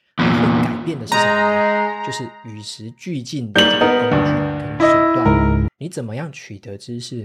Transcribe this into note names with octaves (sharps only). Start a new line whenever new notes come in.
E2 A#2
G#3 D#4 A#5
G#2 G3 A#3 G6 F#7
B3 D#4 A#4
D2 G2
E4 D#5
C#2 G#2 A#4